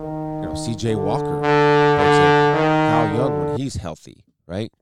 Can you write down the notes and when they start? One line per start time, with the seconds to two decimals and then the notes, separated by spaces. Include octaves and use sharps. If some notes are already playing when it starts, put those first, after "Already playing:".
Already playing: D#3
0.86 D3
1.42 D3
1.98 D3
2.54 D#3
3.09 D3